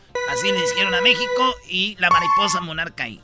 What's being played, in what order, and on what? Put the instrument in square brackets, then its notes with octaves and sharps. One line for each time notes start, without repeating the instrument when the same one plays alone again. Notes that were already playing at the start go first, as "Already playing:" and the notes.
[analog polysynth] B4 B6
[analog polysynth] A5 C6 [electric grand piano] C#6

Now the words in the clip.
Así le dijeron a México y la mariposa monarca ahí.